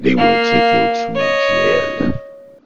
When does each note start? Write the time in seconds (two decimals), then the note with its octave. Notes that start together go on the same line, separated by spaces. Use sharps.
0.18 A#3 F5
1.16 C#5 D#5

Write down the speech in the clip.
They would have took him to jail.